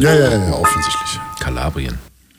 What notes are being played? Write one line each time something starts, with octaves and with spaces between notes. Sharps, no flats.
D#4 G#4
A5 D#6 A6 C7